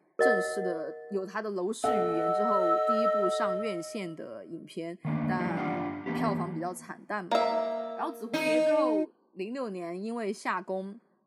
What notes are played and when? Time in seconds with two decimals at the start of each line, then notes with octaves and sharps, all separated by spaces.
0.19 A#4 D#5 F#5
1.84 A4 D#5 F#5 E6
5.05 D#3 A3 A#3 D4
5.39 E3 F3 G3
5.56 D4 F4 G4 F#5
6.06 E3 A#3 B3 G4
7.31 A#3 E5
8.34 D#4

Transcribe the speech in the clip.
正式的有他的楼市语言之后第一部上院线的影片，但票房比较惨淡嘛。然后《紫蝴蝶》之后，零六年因为夏宫，